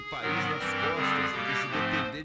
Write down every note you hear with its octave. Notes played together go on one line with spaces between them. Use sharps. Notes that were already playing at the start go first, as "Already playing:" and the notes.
Already playing: G#4
G#2 D#3 F#3 B3 A#4
G2 E3 G3 C4
F2 D3 G3 C4 G#4
B2 G3 A#3 G4
G#2 F3 A3 C4 C5